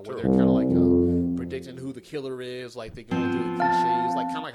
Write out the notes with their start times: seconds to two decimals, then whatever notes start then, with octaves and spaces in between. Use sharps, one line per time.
0.23 C2
0.70 F2
3.11 F3 B3 C4
3.60 F5 A5